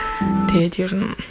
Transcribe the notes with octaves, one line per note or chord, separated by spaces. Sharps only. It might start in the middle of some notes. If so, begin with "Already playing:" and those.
Already playing: A4
F2 E3 G3 C4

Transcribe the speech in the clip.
тэгээд ер нь